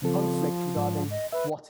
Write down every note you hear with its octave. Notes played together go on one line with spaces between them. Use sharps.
C#3 F3 C4 A4
G#2
D#5
B4 E5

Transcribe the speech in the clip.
conflict regarding what